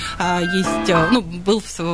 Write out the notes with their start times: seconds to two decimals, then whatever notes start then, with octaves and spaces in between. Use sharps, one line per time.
0.01 E6
0.20 F5
0.41 G6
0.64 D2 E4 G#5 D6
0.94 A5 C6 D#6 G6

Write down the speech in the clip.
а, есть, а, ну, был